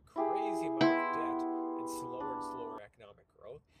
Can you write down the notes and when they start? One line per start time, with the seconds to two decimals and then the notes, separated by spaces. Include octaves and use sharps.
0.16 E4 G4 G#4
0.81 B3 E4 C6
2.20 D4